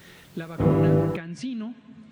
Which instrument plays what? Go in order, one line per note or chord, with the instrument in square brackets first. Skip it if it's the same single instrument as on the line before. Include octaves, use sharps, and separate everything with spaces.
[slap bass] G#1 B3 [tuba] G2 [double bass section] E3